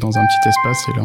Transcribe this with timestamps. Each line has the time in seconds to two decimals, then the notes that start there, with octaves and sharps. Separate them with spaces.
0.15 G5
0.56 C6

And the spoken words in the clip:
dans un petit espace et là